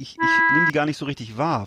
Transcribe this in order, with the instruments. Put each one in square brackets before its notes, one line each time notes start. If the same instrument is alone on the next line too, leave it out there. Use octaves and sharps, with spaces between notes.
[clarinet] E4